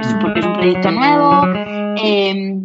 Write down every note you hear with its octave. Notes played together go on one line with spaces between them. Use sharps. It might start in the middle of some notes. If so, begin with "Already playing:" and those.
Already playing: A3
G#3
A3
G#3
F#3
F#3
E3
E3
F#3
F#3
G#3
G#3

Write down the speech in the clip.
es, porque es un proyecto nuevo. Em,